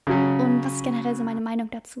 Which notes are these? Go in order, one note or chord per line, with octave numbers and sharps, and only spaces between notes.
C#3 F#3 C#4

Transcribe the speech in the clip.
und was ist generell so meine Meinung dazu?